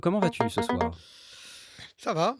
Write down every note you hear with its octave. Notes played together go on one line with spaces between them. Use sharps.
A#3
A#3
A#3
B3
A#3